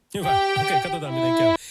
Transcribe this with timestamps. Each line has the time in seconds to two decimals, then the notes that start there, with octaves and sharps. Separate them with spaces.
0.23 G4 G5
1.09 E4 E5